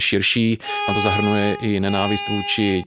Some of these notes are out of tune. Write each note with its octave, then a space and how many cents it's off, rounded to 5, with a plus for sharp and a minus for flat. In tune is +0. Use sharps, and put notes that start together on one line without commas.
G#4 -15
G#4 -45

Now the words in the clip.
širší, tam to zahrnuje i nenávist vůči